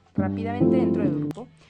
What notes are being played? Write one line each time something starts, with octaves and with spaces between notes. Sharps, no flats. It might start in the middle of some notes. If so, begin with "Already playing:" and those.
G2
F3 A3 C4 E4
D3